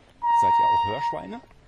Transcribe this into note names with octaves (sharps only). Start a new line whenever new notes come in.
A#5